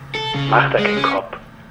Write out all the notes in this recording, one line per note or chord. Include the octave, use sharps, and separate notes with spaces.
A4
C#3
G#3
C#4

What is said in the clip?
mach da keinen Kopf.